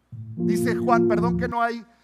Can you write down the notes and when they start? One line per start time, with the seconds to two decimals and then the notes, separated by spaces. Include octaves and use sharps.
0.12 A2
0.37 F3 A#3 F4
0.62 A2
0.87 F3 A#3 F4
1.13 D#2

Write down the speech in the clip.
Dice Juan, perdón que no hay,